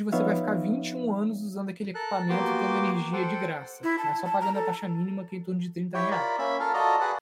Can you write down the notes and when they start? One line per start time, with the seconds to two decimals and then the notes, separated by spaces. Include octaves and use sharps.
0.12 F3 B3 D#4 C#5 E5 F5
1.95 A4 A#4 A5 F#6
2.29 A#3 B3 F#4 G4 C6 D6
3.13 A4 C5 F#5 G5
3.84 E4
3.98 A5
4.25 A5
4.40 A#5
4.55 A4
5.94 E4 G4 C#5 G5
6.11 F4 A#4 D5 B5
6.39 A#3 C#4 E5 B5
6.60 F4 A4 A#4 F5
6.74 F4 F#4 A4 D5 D#5 A#5
7.01 F#4 G#4 B4 D5 F#5